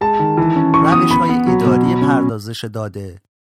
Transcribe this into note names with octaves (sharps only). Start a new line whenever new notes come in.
G#3 A5
D#3
E3
C#4
E3 C#6
C#6
B3 D#6
B3 B5
B3
F#3
B2
F#3
C#4